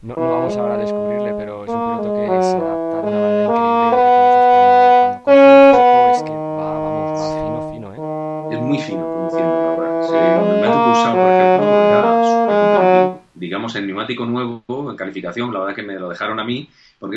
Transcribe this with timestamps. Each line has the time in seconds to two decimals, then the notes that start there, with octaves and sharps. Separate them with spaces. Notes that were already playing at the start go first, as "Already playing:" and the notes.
0.17 E3
0.47 G#3
1.68 A#3
1.98 G#3
2.28 F#3
2.58 E3
3.03 G#3
3.48 A#3
3.93 B3
5.28 C#4
5.73 B3
6.18 D#3
7.98 D#3
8.43 D#3
8.89 E3
9.32 E3
9.77 E3
10.08 E3
10.38 G#3
10.68 A#3
11.14 F#3
11.59 G#3
12.03 A#3
12.48 G#3
12.78 F#3